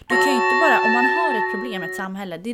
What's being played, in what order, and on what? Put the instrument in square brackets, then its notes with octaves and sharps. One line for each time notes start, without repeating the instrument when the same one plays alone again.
[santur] F#4 C#5 [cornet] A5 [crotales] E6 A#6